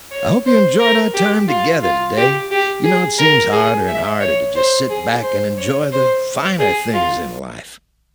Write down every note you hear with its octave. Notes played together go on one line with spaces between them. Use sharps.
C#5
C5
A#4
G4
F4
F4
G4
G4
G#4
A#4
G#4
E5
C#5
C5
G#4
C5
C#5
C5
G#4
F4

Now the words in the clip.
I hope you enjoyed our time together today. You know, it seems harder and harder to just sit back and enjoy the finer things in life.